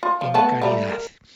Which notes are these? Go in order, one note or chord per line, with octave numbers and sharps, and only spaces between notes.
F4
F3
A3 B3 A5
G3 A3 A#5
A#4